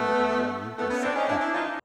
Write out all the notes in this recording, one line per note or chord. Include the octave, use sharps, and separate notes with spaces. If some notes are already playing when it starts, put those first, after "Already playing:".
Already playing: A3 B3
A3 B3
B3 C#4
C4 D4
C#4 D#4
D4 E4
D4 E4
D#4 F4